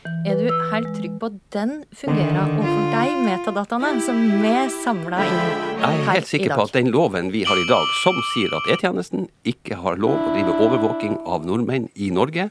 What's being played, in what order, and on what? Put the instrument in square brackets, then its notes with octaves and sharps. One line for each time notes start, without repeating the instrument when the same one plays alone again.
[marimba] E3
B4
E6
G#3
[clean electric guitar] D3 [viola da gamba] D#3
[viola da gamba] F4
[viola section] E4 G4
D3 F3 G#3 E5 G5 B5
F#3 A3 C#5 D#5
[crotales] D6 E6 D7 F#7 G7
[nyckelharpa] D4 E4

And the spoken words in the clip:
er du helt trygg på at den fungerer overfor de metadataene som vi samla inn? Jeg er helt sikker på at den loven vi har i dag, som sier at E-tjenesten ikke har lov å drive overvåking av nordmenn i Norge,